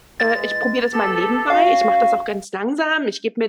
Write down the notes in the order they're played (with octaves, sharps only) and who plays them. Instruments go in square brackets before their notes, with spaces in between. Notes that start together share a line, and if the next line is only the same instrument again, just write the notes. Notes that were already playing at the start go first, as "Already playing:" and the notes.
[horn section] E3 G#3 [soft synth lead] A6
[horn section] B3 G4 A4
[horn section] C#4 F#4 [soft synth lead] F5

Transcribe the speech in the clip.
äh, ich probiere das mal nebenbei, ich mache das auch ganz langsam, ich gebe mir